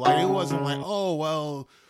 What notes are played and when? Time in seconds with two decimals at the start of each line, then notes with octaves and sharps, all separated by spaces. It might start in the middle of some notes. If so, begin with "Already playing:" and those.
0.05 C#3 D#4 F#4
0.27 C#3
0.50 C#3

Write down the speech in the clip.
Like it wasn't like, oh well,